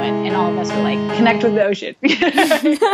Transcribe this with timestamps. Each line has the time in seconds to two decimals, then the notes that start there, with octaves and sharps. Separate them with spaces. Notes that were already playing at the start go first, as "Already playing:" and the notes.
Already playing: C3 E3 G#3 G#4
0.30 G#3 G#4
0.69 G#3 G#4
1.09 G#3 G#4